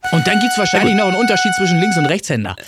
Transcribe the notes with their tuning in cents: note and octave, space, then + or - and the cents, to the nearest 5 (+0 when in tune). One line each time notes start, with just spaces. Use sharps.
F#5 +0